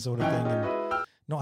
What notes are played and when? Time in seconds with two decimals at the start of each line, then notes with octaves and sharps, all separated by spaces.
0.20 B1 D#3 E3 C#4 C#5 G5
0.33 G#4
0.45 C#4 D#4 F4 G4
0.63 G#3 E4 F#4 B4 D#5
0.91 G5 E6 F6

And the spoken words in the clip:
sort of thing, and not